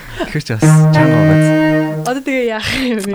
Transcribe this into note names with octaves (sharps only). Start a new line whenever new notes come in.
D#3
D#4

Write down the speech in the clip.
Тэгэхээр ч бас чанга байгааз. Одоо тэгээ яах юм бэ?